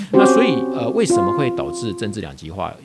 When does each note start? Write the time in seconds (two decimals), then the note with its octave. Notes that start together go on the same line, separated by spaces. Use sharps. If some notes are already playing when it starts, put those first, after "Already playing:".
0.14 C4 C#4 F#4 G4 C5
1.10 F4